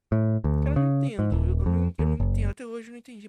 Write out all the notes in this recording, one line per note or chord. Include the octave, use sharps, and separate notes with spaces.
A2
D2
C#3
G#2
D#1
F2
D#2
F#1